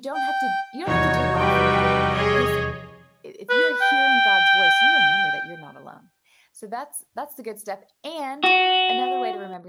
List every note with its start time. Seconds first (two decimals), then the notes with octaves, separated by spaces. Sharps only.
0.14 G5
0.87 F1 E2 D#4 F#4 C#5
1.37 G3 B4 G5
2.10 G#4 C#5 D#5
3.50 B4
3.82 G5
8.44 F#4